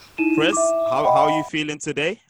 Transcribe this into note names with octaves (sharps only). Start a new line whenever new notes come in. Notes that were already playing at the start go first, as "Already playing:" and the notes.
D#4 E4 D#7 E7
E5 D6
D#5 F#5 G5 B5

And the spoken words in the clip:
Prez, how how are you feeling today?